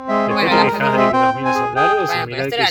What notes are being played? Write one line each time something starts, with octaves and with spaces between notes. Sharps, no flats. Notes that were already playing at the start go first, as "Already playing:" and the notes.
Already playing: C4
G#3 E5
C4 C#5
G#3 A#4
G#3 A#4
A#4
C4
E5
C4 G5
C4
G#5
G#4
G#4 G5
G#4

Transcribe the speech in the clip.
Después Bueno, te quejas de que los míos son largos Bueno, y pero que era